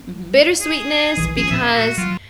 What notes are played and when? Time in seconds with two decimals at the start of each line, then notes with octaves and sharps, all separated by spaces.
0.61 G#4
1.17 A#1 D#3 E3
1.36 F1 F3 C#4 G#4
1.51 A#2 E5
1.75 F#4
1.98 F#3 F4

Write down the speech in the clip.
Mm-hmm. Bittersweetness because